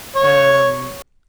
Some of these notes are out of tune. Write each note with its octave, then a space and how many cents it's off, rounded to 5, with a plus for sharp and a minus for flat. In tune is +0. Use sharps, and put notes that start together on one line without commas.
C#5 +0